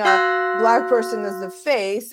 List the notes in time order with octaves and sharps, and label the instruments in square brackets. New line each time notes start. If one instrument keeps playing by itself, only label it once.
[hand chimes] F#4 F5 C6 E6 F#6 A#6